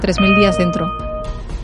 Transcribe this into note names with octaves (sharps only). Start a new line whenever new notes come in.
D#5